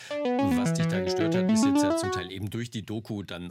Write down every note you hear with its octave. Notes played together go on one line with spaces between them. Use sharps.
D4
B3
C#4
B3
E3
E3
F#3
F#3
E3
F#3
A3
C#4
D4
E4
F#4